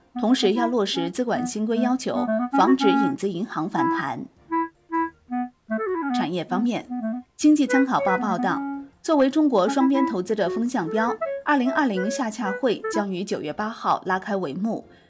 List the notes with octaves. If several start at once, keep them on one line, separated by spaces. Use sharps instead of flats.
B3
B3
B3
E4
C#4
B3
A3
B3
A3
B3
C#4
E4
F#4
C#4
E4
E4
E4
B3
A3
A4
F#4
E4
C#4
B3
B3
B3
A3
B3
B4
C#5
B4
B3
A3
B3
C#4
C#4
E4
E4
F#4
A4
B4
A4
E5
C#5
E5
B4
C#5
B4
A4
E4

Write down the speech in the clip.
同时要落实资管新规要求，防止影子银行反弹。产业方面，经济参考报报道，作为中国双边投资的风向标，二零二零下洽会将于九月八号拉开帷幕。